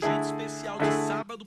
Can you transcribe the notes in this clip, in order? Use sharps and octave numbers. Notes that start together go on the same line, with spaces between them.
D3 A3 E4 G#4
D3 A3 E4 G#4